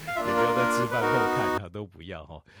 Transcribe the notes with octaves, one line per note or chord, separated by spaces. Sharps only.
F5
A#3 D4 F4 E5
D5
A#4
A#4
A#4
B4
B3 D#4 F#4 A#4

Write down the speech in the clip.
也不要在吃饭后看哈，都不要哈。